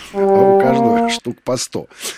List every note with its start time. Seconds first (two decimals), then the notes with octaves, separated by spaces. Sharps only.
0.14 G3
0.63 A#3